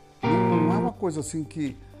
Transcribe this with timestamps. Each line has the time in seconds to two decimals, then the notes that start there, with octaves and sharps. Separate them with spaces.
0.23 A#2 G4 A#4
0.52 F3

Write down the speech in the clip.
Não, não, é uma coisa assim que...